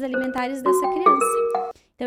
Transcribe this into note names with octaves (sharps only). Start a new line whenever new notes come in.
C5
F#4
G5
G#4
A#4
F#5